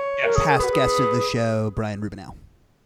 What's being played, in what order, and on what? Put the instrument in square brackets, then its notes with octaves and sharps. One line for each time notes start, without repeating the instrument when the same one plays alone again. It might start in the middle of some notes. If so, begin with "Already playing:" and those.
Already playing: [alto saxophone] C#5
[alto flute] A#4
G#4
A#4
G#4
[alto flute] F#4 [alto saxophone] B4
[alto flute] G#4